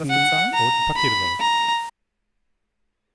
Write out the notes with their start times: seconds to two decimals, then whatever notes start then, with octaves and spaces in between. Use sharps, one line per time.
0.10 F#5
0.54 A#5
0.97 B5
1.40 A#5